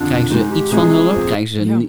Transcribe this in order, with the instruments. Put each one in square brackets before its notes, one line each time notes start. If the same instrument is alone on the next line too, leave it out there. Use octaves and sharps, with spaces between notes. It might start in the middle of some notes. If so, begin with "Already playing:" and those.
Already playing: [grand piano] F2 D3 F3 [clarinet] D4
[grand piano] G#2 D#3 G#3 [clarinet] D#4
[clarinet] G4
[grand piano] C3 F3 G#3 D#4 [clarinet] G#4
[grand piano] A#2 F3 C4